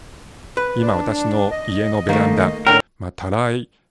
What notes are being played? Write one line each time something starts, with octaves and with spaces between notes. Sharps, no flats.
B4
D4
D#5
D#3 A3 A#3
A2 D3 C#4 A#4 G5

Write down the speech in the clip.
今私の家のベランダ、まあ、たらい